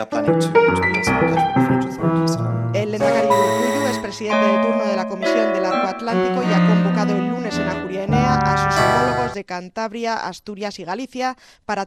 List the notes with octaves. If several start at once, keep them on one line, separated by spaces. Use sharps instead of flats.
D4
E3
A#4
F#2
B6
D7
C2
E3
G5
C3
C3
E3
A#2
C#3 A#3 G#4 C#5 F5
A2 B5 A#6 B6
A3 C#5 D#5 G#5 C6 D7
E4 F#4 C#5 D5 E5
A#3 B3 D5 G5 E6
F#3
F3 D4 D#4
B3
E2 D4
D2 G#2 G3 F#5
B2 E4